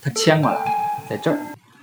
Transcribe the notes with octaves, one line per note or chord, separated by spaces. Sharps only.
A4
G5
G#5
D4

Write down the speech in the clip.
他迁过来，在这儿。